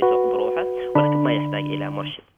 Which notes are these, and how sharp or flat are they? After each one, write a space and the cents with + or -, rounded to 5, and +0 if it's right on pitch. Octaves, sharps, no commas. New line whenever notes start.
F#4 +0 B4 +0
D3 +0 D4 +15 B5 +0